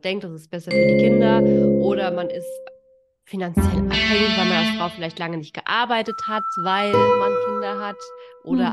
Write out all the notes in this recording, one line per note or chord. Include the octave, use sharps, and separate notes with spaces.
C#2 C5
B1 F2 G3
A3
E6
B4